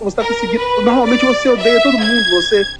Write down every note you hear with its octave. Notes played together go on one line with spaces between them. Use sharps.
A#4
B4
D5
E5
G#6